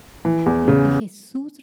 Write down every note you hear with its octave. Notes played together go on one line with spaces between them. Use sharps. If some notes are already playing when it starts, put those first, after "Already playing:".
E3
E2
C#3